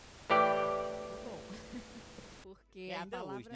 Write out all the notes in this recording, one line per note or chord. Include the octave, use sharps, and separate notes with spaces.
A2 E3 G4 D5 G5